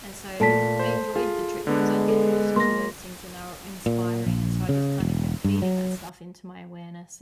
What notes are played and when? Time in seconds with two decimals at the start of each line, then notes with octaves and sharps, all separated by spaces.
0.40 A#2 A3 A4 A5 B6
0.79 C5
1.16 F4 G#4
1.67 D3 G#3 B3 D4
2.09 A4
2.56 A#3 C6 A#6
3.86 A#2
4.26 A#1
4.69 C#3
5.00 E1
5.44 G2
5.62 F#3